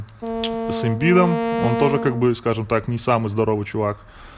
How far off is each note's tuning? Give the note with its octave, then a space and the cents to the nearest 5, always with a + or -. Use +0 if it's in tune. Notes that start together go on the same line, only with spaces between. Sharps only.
A#3 -40
A#3 -20